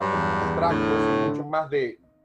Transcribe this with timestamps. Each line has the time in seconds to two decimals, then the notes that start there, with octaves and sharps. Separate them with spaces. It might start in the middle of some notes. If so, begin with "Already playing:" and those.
Already playing: G2 F#3
0.13 E2
0.41 E2
0.70 A2 D3
0.98 D3
1.26 D3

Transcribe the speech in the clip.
abstractos, son mucho más de,